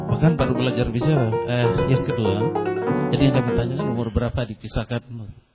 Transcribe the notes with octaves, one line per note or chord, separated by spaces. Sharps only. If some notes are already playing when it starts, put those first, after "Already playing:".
Already playing: D#2 D#3 F#3
G#3
A#3
D2 D3 F#3 B3
D#4
D4
F2 F3 D#4
F4
A#4
F#2 F3 A#4
B4
B4
B4
G#2 F3 A#4
A#4
G#4
F#4
F#4
A#3
D#2 D3 F#3 B3
D4
B3
F#2 F3 A#3
G#3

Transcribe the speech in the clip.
bahkan baru belajar bicara. Eh, yang kedua, jadi yang kami tanyakan umur berapa dipisahkan.